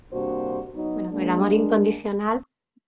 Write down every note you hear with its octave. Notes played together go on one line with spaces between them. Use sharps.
G2 C3 A#3 D4 F#4 C5
F#3 B3 D#4
G#3 A#3 D4